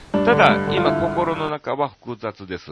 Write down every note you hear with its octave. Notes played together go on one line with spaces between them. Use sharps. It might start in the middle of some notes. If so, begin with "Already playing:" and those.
G2 D4
D3
G2
D3
F4
D3 E4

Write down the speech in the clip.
ただ、今心の中は複雑です。